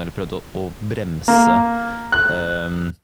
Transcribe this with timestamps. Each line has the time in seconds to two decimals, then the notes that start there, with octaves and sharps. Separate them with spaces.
1.28 A#3
2.12 F#6